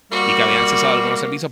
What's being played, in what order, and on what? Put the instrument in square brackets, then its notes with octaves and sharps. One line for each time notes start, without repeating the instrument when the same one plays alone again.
[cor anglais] G3 [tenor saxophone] A#3 [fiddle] F#4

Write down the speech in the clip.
y que habían accesado a algunos servicios.